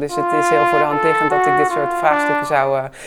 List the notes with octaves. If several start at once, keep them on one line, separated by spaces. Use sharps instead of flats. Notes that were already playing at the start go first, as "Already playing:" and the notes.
F4
A4
F#4
F4
D4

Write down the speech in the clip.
Dus het is heel voor de hand liggend dat ik dit soort vraagstukken zou, uh,